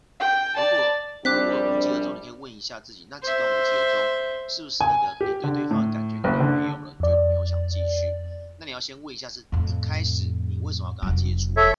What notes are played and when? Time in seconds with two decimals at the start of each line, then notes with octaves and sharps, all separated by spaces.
0.20 G5
0.57 D5 A5
1.25 A#1 G3 C4 D4 D6 F#6 B6
3.23 C5 E5
4.81 G#5
5.21 G4
5.44 D3
5.71 A2
6.24 F#1
6.40 D3
7.00 F2 D5
9.52 F2 A2
11.02 F1 F#3
11.57 A4 C#5 E5